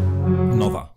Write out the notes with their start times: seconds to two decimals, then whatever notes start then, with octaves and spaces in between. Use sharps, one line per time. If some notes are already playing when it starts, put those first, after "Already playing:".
Already playing: F#2 C#3
0.22 F#3